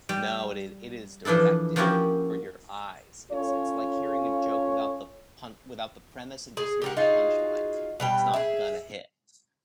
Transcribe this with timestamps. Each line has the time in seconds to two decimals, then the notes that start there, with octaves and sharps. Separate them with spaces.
0.09 G3
1.25 E3 F3 D4 E4 A4
1.76 F3 A#3 C#4 E4 F#4 G4
3.32 C#4 F4 A4 C#5
6.57 G#4
6.82 G4 A#4 F#5
6.97 D#4 F4 F#4 G#4
8.00 B2 G3 G5
8.34 G#4 E5